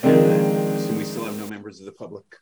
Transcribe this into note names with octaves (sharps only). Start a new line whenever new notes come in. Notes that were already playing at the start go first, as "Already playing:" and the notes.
D#3 F3 G#3 C4 D4